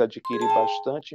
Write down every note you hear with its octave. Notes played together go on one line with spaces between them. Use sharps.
C6
G#4
A5
G5